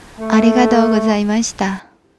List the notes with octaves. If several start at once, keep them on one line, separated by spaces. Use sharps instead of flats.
A3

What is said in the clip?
ありがとうございました。